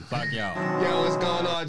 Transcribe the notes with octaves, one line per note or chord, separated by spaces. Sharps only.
A#6
B2 D#3 F#3 G#3 C4 D4 E4
B2 A#3 B3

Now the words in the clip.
Fuck y'all. Yo, what's going on?